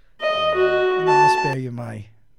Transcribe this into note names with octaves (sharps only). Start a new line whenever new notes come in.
D#5
F#4
A5